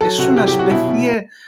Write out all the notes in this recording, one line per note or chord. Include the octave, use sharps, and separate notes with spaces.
F#3 A4
C3 F#4
C3 G4
G4
F#3
F#4
B2 E4
B2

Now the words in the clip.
Es una especie.